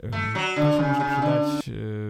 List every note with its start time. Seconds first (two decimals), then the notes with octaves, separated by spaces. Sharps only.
0.12 A3
0.35 F#3
0.56 D3
0.78 C#3
1.00 C#3
1.22 D3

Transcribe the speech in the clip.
To się może przydać,